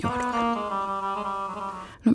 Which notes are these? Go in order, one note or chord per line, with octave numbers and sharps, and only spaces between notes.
A#3
B3
A#3
G#3
G3
G3
G3
G#3
G3
F#3
G#3
G3
F#3